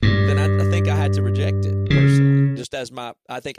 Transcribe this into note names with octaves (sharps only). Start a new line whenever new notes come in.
G2
C#3